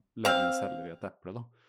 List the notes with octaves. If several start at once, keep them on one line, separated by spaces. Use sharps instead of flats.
C4 F5